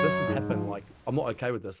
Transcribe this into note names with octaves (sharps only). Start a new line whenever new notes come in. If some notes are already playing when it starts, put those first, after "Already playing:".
Already playing: F#2 F#3 C#5
G#2 G#3
F3